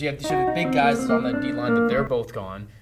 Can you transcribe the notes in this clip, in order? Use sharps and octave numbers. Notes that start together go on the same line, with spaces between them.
D#4
F#4
D#4
C4
A#3
C4
A#3
C4
D4
A#3
A3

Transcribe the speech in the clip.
You have sort of big guys that's on that D line that they're both gone.